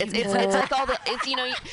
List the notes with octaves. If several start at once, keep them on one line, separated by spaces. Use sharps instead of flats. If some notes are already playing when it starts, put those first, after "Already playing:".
G3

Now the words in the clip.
It's, it's, it's like all the, it's, you know, you,